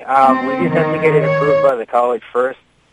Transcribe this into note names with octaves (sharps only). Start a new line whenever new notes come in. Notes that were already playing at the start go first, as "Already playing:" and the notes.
C4
D#3
C#5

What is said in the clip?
Um, we just have to get it approved by the college first.